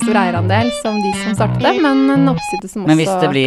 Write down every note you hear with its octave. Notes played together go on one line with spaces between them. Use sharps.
A#3
G#2
D5
G#5
G3
B1
B3
G#4
E3
G#5